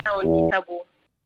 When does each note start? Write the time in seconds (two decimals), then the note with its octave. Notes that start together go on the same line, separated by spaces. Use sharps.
0.24 E2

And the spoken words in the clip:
ça, on dit Sabo.